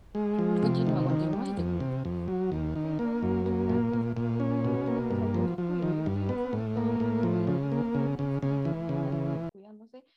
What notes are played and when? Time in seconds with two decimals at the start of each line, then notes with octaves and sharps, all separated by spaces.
0.15 G#3
0.39 F3
0.63 C3
0.87 D#3
1.10 D#3
1.33 G3
1.57 F2
1.80 C3
2.05 F2
2.28 F#3
2.52 D#2
2.75 D#3
2.99 A#3
3.23 F#2
3.46 A#3
3.70 A#2
3.93 A#2
4.17 A#2
4.40 C#4
4.65 B2
4.87 A#3
5.11 G2
5.34 F3
5.58 F3
5.82 D#3
6.06 G2
6.29 B3
6.53 A2
6.77 A#3
7.00 A2
7.23 F3
7.47 C#3
7.72 A#3
7.95 C#3
8.19 C#3
8.42 C#3
8.65 E3
8.89 C#3
9.12 E3